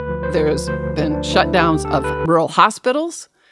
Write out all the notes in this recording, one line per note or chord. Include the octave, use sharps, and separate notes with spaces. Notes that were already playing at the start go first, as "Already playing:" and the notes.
Already playing: D2 B4
F3
C5
F3
D2 C5
D2
D4
D2
E4
D3 G4
D3 A4
B4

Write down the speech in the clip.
There's been shutdowns of rural hospitals.